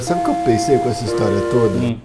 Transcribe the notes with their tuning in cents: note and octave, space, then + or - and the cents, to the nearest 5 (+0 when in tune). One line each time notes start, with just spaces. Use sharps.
E4 +0 F5 +0
F4 +0 A#4 +0 D5 +10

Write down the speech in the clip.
Sabe o que eu pensei com essa história toda? Hum.